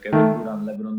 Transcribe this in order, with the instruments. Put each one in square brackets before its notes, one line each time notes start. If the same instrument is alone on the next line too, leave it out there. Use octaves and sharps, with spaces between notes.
[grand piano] D#3 [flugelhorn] A3